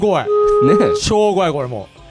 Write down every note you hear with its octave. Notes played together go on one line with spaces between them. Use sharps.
G#4